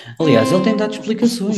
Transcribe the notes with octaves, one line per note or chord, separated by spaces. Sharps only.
C4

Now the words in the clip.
Aliás, ele tem dado explicações.